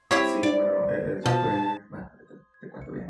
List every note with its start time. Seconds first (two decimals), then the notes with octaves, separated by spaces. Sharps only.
0.11 C4 E4 G4 C#5
0.43 D5
1.26 B2 F3 A5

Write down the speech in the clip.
Sí, bueno, eh, eso fue, bueno, te, te cuento bien.